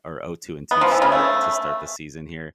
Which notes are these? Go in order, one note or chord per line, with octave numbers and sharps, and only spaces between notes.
B3
F3
E3
C#3
A3